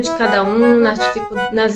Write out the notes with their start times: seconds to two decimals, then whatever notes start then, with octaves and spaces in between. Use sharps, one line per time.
0.05 E4
0.24 G#4 B4 F#5
0.43 G#4
0.61 C#5 G#5
0.79 C#4
0.98 F#4 B4 D#5 A5
1.16 G#4
1.35 B4 F#5